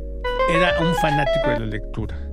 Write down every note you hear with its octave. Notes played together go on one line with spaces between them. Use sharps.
B4
C5
C#5
D5
B4
G#5
G#5
E5
D4